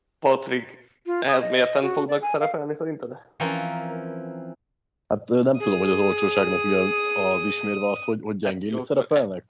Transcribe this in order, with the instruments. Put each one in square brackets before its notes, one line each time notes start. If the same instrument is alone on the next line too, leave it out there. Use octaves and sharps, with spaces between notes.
[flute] F4
D#6
D#5
F#4
D5
G#5
F5
[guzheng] E3 F3 C4 C#4 F4 A#4
[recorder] G#4 [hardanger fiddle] D#6